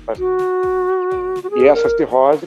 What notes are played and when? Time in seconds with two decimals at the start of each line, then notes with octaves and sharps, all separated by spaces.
0.18 F#4
1.43 F#4
1.50 G#4
1.73 A#4